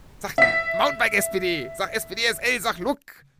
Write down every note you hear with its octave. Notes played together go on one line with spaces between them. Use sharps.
E5 B6